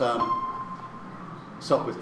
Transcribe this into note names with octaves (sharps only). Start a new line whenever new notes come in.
C6